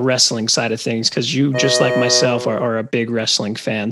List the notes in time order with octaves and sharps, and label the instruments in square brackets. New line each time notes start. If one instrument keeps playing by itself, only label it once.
[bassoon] B2 [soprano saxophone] D#5